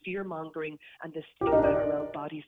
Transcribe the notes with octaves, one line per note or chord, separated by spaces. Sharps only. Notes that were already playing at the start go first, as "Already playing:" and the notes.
G4
A#4
D#4
D4
D5